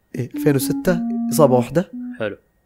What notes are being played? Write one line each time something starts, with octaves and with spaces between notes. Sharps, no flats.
D4
C#4
A#3
B3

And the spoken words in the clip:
إيه 2006 إصابة واحدة. حلو.